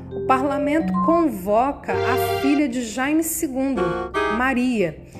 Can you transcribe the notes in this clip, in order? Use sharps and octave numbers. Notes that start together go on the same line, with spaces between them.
G4
D5
F#3
C6
G2 G4 A#4 F5
F3 A#3 F#4
D#4 E4 G4 G#4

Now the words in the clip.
o parlamento convoca a filha de Jaime II, Maria,